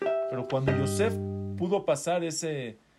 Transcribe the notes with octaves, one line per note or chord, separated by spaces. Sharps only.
G4 E5
G2 G4 D#5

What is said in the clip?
Pero cuando Yosef pudo pasar ese,